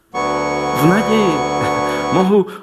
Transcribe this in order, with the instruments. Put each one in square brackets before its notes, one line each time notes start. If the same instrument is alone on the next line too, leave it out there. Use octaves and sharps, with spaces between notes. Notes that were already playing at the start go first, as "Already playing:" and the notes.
[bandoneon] D2 D3 F#3 B3 C#6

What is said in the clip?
V naději mohu